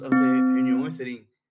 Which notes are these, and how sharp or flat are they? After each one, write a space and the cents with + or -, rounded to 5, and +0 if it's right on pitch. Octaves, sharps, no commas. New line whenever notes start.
C4 -25